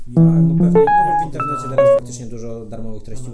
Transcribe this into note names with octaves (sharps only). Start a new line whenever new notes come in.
E3
F3
A4
G#5
E6
C#5